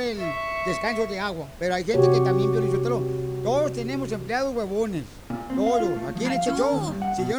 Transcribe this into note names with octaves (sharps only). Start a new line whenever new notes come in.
E5 C#6
C3 F#4 G4 C#5
A#2
C4
F5
F4
A3
F3
F5
C#4
D#2
G2
F#5
B2